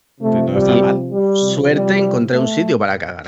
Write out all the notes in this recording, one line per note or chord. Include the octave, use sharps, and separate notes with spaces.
C3 F3 A3
G3
G3
C3 F3
G3
A3